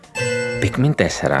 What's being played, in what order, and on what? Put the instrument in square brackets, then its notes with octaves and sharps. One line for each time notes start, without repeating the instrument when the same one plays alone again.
[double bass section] A#2 [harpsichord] B4 C5 A5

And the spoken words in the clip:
Pikmin 4